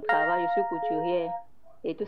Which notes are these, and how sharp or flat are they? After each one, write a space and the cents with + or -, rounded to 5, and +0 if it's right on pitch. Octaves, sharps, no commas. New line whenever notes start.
F5 +0 A#5 +0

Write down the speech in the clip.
travail. Je suis couturière. Et tout